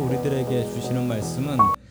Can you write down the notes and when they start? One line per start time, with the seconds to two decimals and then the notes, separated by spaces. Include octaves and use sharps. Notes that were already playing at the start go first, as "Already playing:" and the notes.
Already playing: E2 B2
0.09 B3
0.47 G#3
0.84 B2
1.22 E2
1.59 C#6